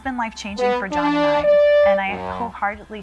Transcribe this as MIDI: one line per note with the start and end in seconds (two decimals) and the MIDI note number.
0.58 0.78 59
0.91 1.43 62
1.44 1.95 74
2.07 2.47 42